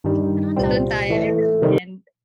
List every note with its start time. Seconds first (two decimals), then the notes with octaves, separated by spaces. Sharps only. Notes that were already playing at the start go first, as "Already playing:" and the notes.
0.04 G2 D#3 G3
0.56 C2 A#2 G3 C4
1.09 A2 E3 A3
1.62 C3 D#3 G3